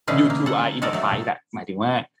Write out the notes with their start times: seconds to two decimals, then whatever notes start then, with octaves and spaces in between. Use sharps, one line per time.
0.08 B2 D3 E3 A3 C#4 G#4
0.30 A#3
0.46 A4 F#5
0.82 G#3 F#4 A4 A#4 D5
0.93 F#3 A3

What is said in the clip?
you two are in a fight อะหมายถึงว่า